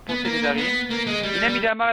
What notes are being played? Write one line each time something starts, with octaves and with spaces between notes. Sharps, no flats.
B3
A#3
B3
A#3
G#3
G3
G3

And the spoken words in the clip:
pour ces Nedarim, Inamidamar